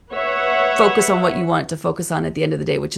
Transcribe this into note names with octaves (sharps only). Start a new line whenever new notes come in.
B4 C#5 E5 F#5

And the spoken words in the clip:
focus on what you want to focus on at the end of the day, which